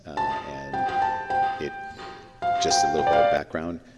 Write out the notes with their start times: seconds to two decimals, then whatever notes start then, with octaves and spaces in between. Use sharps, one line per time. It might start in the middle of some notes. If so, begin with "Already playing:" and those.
0.17 A5
0.73 G5
0.89 G5
1.02 A5
1.30 G5
2.42 F5
2.70 G5
2.98 G5
3.07 D5
3.13 F5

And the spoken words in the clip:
Uh, and it, just a little bit of background,